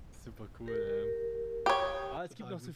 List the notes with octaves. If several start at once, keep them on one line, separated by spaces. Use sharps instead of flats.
G4 A#4
G4 C#5 G5 D#6